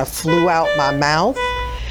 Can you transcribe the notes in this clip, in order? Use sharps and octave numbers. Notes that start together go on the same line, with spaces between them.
B4
D5
B4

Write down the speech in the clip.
of flew out my mouth.